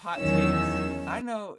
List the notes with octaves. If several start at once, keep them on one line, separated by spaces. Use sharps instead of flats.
E2 D#3 F#3 C#4 E6